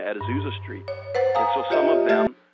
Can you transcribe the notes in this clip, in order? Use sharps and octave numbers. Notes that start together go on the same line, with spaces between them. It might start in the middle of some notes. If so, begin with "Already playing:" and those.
G2
C#5
B4 C5 F#5 A6
F5 G#5 A#5 D#6
F4 G4 C#5 D#5 E5
A3 G4 E5 F6 A6